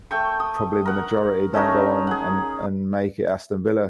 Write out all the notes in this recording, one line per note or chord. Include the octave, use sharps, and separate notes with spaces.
A3 G5 C#6
D#6
A#4 F#5
A3 C#4 D#4 A#4
G#4 F#5